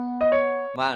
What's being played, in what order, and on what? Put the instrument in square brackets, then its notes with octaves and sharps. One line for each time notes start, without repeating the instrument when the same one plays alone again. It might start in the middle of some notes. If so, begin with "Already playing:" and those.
Already playing: [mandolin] B3
[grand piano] D#5
C#5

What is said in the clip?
Mà